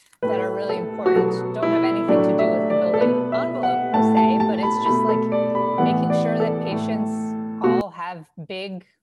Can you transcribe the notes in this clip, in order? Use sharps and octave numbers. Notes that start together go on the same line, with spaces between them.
A2 A3 B4
A4
F#4
B2 F#3 B3 A4
E4
A2 F#3 A3 D4
E5
D5
A4
B2 B3 B4
E5
F#5
A2 A3 A5
A5
A5
B5
B2 A3 B5
A4
D5
B5
A2 E3 B3 F#5
D5
A4
A2 A3
B2 A3 F#4